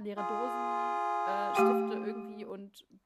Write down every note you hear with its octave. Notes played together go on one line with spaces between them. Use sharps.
F4 G#4
A3 G4 G5